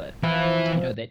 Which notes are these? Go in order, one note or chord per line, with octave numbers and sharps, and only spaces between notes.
E3 F3 C4 E4